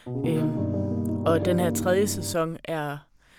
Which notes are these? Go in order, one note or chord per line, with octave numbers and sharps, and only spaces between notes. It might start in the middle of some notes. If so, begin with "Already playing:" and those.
B2
C#3
B2 D#3 A#3
D#4
G2
G3
A#3
D#4
G2 C#3 E3
G3
A#3
D#4
G2
G3